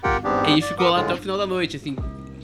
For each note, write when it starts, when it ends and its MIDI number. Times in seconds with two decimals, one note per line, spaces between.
0.04 0.17 65
0.04 0.17 67
0.04 0.17 70
0.04 0.17 78
0.04 0.17 79
0.24 0.55 40
0.24 0.55 44
0.24 0.55 59
0.24 0.55 60
0.24 0.55 62
0.24 0.55 67
0.61 0.74 74
0.79 0.89 70
0.79 0.89 71
0.79 0.89 78
0.79 0.89 86
0.79 0.89 87
0.95 1.13 45
0.95 1.13 50
0.95 1.13 56
0.95 1.13 65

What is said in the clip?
E ficou lá até o final da noite, assim.